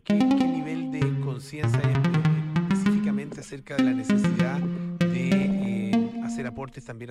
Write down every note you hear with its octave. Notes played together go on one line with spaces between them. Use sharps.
G#3
C4
C#4
C4
C#3
A#2
C3
C3
C#3
F3
D#3
D#3
F3
G3
G#3
C4
G#3
F3
F3
F3
G3
A#3